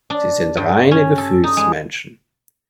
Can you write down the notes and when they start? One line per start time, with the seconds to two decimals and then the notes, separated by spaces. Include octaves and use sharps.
0.10 D4
0.57 G2
0.91 C#4
1.18 A4
1.44 D#4
1.57 G#3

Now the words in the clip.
Sie sind reine Gefühlsmenschen.